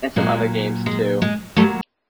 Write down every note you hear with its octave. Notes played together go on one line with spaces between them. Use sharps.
A#2 F#3 G#3
G#3
G#3
A#2 F#3 G3 A3